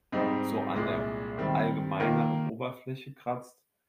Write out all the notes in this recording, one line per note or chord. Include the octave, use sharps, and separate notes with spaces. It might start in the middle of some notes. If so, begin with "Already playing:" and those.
G#2 G3 C4 D#4
C2 A#2 G#3
D#3 G3 C4
D#3 A#3 F4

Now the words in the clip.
so an der allgemeineren Oberfläche kratzt